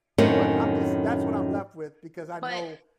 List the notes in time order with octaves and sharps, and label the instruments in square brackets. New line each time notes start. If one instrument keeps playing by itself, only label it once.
[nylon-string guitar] F#2 A2 D#3 A#3 C4 C#4